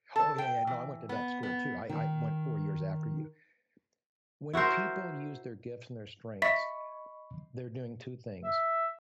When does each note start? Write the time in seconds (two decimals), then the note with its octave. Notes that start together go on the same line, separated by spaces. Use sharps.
0.16 A4
0.38 G5
0.67 E3
1.09 B3
1.43 B3
1.89 D#3
4.53 E4 F#4 A#4 C5
6.42 D#5 E5 B5 C#6 B6
8.43 E5